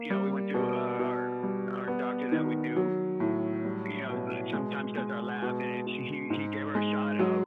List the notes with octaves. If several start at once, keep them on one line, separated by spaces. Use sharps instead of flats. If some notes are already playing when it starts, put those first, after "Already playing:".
Already playing: A#3
G3
B2
B2
G3
B3
D#3
F#3
A2
G3
B2
G#3
G#3
B2
B2
G#2
G#3
F#3